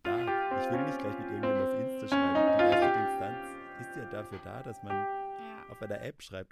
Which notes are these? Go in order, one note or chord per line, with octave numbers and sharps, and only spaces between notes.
F4
G4
C4
C#4
C4
C#4
D#4
D#4
F4
F4
G4
G4